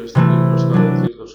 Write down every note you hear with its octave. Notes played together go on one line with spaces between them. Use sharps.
C3 E3 A3
F#3 A3 D4